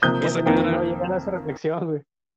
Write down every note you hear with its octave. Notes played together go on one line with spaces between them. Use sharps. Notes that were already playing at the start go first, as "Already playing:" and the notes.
C3 F3 A#3 D#6 G6
F2 D#3 A#3 G5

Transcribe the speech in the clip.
pues no, no llega a esa reflexión, güey.